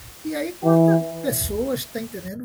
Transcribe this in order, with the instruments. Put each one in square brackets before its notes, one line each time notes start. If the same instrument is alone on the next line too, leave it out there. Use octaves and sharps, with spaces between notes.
[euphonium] E3